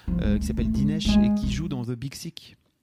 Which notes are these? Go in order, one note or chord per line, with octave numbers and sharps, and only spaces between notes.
F3
G#3
A3
A3
G#3
A3
G#3
G3